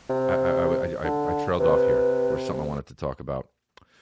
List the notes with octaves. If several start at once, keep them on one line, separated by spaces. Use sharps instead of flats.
C3
D3
C3 B4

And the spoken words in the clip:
I I, I I I trailed off here. There was something I wanted to talk about,